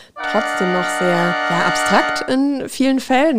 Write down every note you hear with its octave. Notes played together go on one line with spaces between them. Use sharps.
D4 A#4 D5 D#5 F5 F#5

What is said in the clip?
trotzdem noch sehr, ja, abstrakt in vielen Fällen.